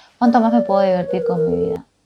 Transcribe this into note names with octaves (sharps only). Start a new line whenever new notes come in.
D5
C#5
B4
A#4
A#4
A4